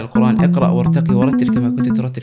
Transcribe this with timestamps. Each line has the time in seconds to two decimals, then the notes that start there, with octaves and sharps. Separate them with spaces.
0.15 A3
0.39 F3
0.62 F3
0.86 E3
1.09 G3
1.22 C4
1.33 B3
1.48 A3
1.56 B3
1.80 B3
1.90 A3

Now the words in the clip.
القرآن اقرأ وارتقي ورتل كما كنت ترتل